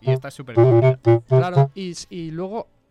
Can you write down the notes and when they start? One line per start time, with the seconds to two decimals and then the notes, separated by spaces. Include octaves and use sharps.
0.07 C3
0.57 A#2
0.65 C3
0.72 A#2
0.82 C3
1.07 A#2
1.32 C3
1.56 C#3